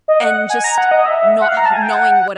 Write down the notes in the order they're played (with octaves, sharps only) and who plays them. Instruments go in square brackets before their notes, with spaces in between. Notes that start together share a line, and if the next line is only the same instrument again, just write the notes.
[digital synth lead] D#5
F#5
G#5
A#5
F#5
D#5
E5
F#5
F5
A#5
A5
G#5
G5
F#5
F#5